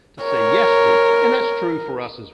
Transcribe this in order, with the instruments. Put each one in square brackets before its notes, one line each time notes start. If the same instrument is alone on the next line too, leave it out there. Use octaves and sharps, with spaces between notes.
[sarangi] A#4 [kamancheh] C#5